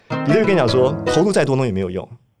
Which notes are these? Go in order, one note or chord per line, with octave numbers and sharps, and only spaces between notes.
D#3 C4 C5
A3 E5
E3
E2 G#2 C#4
D#4 F#4 B4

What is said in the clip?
比特币跟你讲说，投入再多东西也没有用，